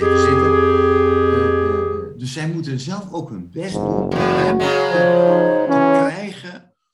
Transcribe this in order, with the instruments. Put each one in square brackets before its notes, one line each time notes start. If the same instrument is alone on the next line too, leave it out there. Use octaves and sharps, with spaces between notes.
[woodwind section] F2 G4 G#4
[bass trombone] F#1 [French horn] G#2
[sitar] E2 A2 [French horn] F#4
[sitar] C#3 F#3 G#3
[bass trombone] F3 [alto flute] C5
[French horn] D#4
[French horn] E3 [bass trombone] C#4